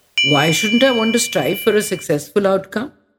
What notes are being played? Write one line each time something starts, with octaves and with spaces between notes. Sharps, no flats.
D7 F#7